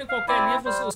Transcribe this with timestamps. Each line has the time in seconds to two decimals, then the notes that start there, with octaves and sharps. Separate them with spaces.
0.09 F5
0.28 C4 E4 D5
0.65 G3 C5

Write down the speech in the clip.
em qualquer livro, os,